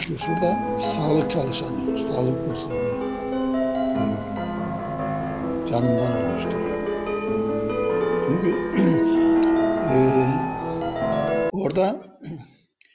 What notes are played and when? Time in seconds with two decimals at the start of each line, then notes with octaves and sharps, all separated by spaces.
0.21 G#3 G#5
0.42 A2
0.62 B3
0.83 G#3 F5
1.04 B3
1.25 B3
1.46 E3
1.66 C3
1.88 A3
2.08 E3
2.29 E3
2.50 E2
2.70 G#3 B4
2.92 C4
3.01 G#4
3.12 C4
3.32 C3 C5
3.54 C4 E5
3.75 C3 F5
3.95 G#2 F5
4.16 G#2
4.36 F3 F5
4.57 G#1
4.78 G#1
4.99 G#1
5.20 F2
5.40 E3
5.61 F2
5.82 B3 E5
5.98 D5
6.03 F2
6.13 B4
6.24 F1 A4
6.45 G#3 F4
6.65 D4 F4
6.86 G#3 G#4
7.07 G#3 A4
7.27 A2
7.49 D4
7.69 B3 A4
7.90 F3
8.01 G#4
8.11 B3
8.31 G#3 F4
8.44 F4
8.52 F3 G#4
8.73 B3 E4
8.93 G#3 E4
9.15 B1 E4
9.35 B1 F4
9.56 G#3 E5
9.77 B1
9.88 G#5
9.98 B1
10.19 C3 A5
10.39 E1
10.60 E3
10.81 E1 F5
10.96 E5
11.01 D2
11.12 D5
11.22 E3
11.27 B4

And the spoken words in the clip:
küsur da sağlık çalışanı, sağlık personeli e, canından olmuştur. Çünkü e, orada